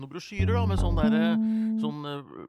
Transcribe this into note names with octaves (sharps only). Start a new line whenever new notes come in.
F#2
F#1
A3